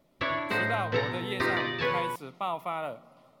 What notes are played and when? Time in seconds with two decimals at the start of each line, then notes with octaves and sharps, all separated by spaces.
0.21 D4 E4 C#5
0.50 A2 D#4 C5 F#5
0.92 B2 A4 A#5
1.40 D#4 F4 G4
1.57 D5 D#5
1.79 B4 C#5 G#5 A5